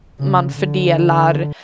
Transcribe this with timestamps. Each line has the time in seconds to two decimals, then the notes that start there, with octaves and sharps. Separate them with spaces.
0.19 C#3
0.56 D3